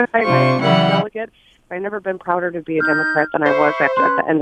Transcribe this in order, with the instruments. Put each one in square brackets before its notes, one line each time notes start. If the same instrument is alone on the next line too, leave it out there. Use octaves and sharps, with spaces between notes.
[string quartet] C3 D4 F4 C5 C#6
C#3 E3 F#3 G3 E4 F#5
[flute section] D#4 G6 [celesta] F6
[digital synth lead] C5 [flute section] E5 B5 C#6
[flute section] C#4 B4 F#6 [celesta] C6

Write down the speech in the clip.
I'm a Clinton delegate. I've never been prouder to be a Democrat than I was after at the end